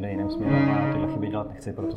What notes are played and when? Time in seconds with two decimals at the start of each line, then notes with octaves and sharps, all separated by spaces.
0.09 D#4
0.31 E4
0.43 C#3 D#4
1.79 E4